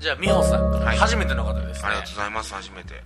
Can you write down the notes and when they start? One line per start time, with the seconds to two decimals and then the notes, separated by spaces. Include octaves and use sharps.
0.26 C#2 F3 C#5 D#5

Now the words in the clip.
じゃあ美穂さんから、はい。初めての方ですね。ありがとうございます初めて。